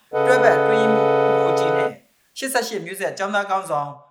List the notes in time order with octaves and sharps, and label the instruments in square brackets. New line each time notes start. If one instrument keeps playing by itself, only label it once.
[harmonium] C#3 A4 B4 D#5 F#5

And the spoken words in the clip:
တွဲဘက်အတွင်းမှုဥဘိုကြီးနဲ့ 88မျိုးဆက်ចောင်းသားကောင်းဆောင်